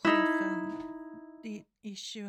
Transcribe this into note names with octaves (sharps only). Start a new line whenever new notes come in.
D#4 E4